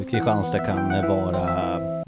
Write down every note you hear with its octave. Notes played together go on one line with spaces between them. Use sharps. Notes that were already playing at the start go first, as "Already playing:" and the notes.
Already playing: C4
E3 F#5
B3
E5
E3 G5
F#5
E3 E5
C4
E5
E3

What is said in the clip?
att Kristianstad kan vara